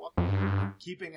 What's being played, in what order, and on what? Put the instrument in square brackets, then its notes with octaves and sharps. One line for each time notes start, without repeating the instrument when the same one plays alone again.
[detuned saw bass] F2
G2